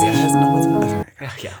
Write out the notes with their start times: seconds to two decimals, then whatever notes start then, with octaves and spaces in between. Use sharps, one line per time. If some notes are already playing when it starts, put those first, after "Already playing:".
Already playing: E3 G#5
0.13 C#3
0.34 C#3
0.54 E3
0.75 G#3